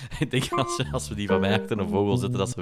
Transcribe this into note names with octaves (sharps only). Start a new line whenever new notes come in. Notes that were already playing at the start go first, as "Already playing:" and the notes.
F4 C6 D6
D2
G3 A#4 F#6
G#3
B2